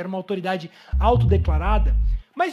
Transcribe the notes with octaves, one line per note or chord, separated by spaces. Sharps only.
C2
A#2
E2
C#2
G#1
F1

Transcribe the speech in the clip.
era uma autoridade autodeclarada, mas